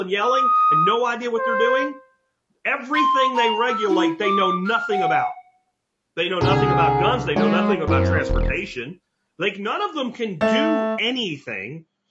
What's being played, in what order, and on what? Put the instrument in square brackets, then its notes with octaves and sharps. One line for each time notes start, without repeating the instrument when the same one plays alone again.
[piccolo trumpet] D#6
C5
[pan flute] C6
A#5
E6
E4
D6
F6
F#5
[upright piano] C2 D3 [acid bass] G#4
[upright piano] F#3 C#5 [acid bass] G#3
[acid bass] F#2 [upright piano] C4 E4 A#4
[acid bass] E1
[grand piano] A3